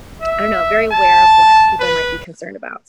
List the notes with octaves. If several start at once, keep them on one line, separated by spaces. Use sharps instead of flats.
E5
A5
B4